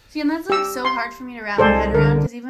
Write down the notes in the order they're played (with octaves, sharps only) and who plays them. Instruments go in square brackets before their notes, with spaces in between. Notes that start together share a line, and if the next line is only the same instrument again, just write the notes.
[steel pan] G4 E6
C6
[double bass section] C2 G#3 [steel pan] A4 C5 D5
[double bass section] D3 [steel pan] A#4